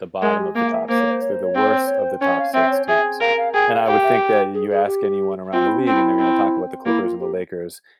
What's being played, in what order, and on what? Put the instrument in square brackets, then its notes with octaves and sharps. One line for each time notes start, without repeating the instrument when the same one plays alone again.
[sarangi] G#3 [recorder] A#4
[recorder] G4
[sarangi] A#3 [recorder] F5
[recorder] E5
[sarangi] A#3 [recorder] C5
[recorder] C#5
C5
C#5
C5
C#5
[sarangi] C4 [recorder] C5
[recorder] C#5
C5
C#5
C5
[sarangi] C#4 [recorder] C#5
[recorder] F5
[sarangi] C4 [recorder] E5
[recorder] C#5
[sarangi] G#4 [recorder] E5
[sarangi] A#4 [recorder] F5
[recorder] F5
[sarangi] G#4 [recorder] G5
[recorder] F5
[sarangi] G4 [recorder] F5
[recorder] E5
G#4
G#4
G4
[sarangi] C4 [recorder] F4
[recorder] E4
C#4
[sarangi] C4
[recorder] E4
[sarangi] C4
[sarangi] A#3 [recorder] E4
[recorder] F4
G4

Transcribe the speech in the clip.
the bottom of the top six. They're the worst of the top six teams. And I would think that you ask anyone around the league, and they're going to talk about the Clippers and the Lakers